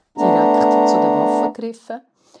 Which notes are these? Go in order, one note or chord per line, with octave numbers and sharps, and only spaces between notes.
A3 B3 D4 A#5